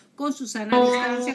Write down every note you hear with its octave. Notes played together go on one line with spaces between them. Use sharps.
B3